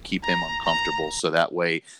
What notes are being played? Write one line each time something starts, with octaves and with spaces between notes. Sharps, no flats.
A#5
A#5